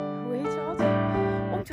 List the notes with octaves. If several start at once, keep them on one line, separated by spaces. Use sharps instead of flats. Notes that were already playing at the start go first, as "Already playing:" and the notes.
Already playing: D3 G3 D5
A4
A2 G3 D4 G4
G4